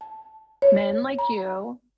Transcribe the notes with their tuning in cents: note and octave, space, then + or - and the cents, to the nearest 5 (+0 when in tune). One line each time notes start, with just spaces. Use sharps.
A5 -5
C#5 -5
A#5 +35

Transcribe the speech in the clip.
men like you